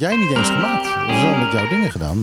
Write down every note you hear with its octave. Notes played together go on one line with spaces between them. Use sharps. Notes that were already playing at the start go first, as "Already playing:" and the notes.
C5
G3 C4 A#4
G4
G4
G3 C#4 G#4
A#4
A#4